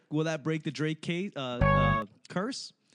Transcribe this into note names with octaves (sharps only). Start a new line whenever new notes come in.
G1 C#5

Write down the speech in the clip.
Will that break the Drake case, uh, uh, curse?